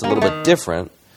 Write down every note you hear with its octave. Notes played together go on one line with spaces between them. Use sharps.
A#3
C#4
B3
A3
D#3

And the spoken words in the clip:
a little bit different.